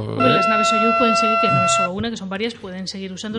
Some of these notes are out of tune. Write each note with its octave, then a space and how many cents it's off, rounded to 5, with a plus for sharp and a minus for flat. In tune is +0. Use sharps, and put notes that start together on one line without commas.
E5 +40